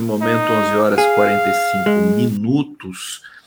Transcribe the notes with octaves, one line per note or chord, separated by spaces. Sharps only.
D#4
G#4 F5
G#3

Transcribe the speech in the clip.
momento 11 horas 45 minutos.